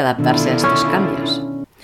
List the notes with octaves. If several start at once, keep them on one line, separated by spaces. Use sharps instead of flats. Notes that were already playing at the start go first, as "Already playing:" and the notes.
B2 D3 D#3 D4 E4 F4
C#4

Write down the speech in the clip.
adaptarse a estos cambios.